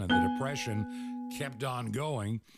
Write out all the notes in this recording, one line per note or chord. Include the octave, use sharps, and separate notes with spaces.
B3 G#5 F#6 G7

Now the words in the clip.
and the Depression kept on going